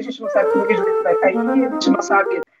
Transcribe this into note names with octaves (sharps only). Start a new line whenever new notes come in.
D5
C5
A4
A#4
A4
G4
A4
A4
A#3
C4
C4
D#4
F4
G4
A#4